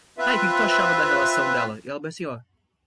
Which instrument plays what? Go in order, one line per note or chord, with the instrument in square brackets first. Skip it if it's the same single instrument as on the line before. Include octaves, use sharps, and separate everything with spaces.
[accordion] C4 F4 B4 E5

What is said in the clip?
Tá, e o que, que tu achava da relação dela? E ela vai assim: Ó,